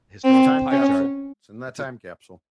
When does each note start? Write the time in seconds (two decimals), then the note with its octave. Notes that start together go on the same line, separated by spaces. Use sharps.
0.24 C4
0.71 C#4